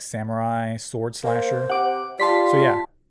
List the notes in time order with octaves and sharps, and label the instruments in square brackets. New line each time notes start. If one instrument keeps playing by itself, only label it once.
[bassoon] A#3 [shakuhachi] C5
[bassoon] C3 [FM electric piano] F#5 D6
[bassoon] G3 [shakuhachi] F4 [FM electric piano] A5 C6 B6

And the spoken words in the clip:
samurai sword slasher. So yeah,